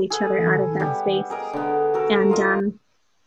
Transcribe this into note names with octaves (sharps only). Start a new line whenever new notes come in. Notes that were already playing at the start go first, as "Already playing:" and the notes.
G#4 A4 B4 F#5
G3 B3
G#4 A#4 D#5
D3 B3
F#4 A4 A#4
F4 A#4 D#5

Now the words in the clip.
each other out of that mm-hmm. space and um